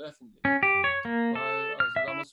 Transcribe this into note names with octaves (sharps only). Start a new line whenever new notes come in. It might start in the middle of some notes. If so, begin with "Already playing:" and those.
C#4
G4
C#5
A#3
A4
F6
E5
E4